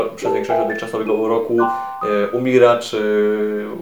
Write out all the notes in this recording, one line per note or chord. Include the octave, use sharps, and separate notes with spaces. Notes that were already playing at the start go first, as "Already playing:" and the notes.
D4 G4 B4 D5 A5
A#4 B4 E5 F5 G5 G#5
A6
D#4 D#7
G5 A#5 C6 D6 F#6
D#6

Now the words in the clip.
przez większość dotychczasowego roku, u Mira czy